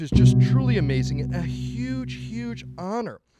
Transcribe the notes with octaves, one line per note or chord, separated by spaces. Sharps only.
C2 B2